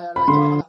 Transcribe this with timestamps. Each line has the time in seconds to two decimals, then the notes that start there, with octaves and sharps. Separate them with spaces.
0.16 B5
0.28 D3 C6